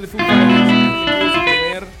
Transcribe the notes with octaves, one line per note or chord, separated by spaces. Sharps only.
F4
B2 G#3 B3 G#4
F4
E4
D4
E4
D4
E4
F4
B4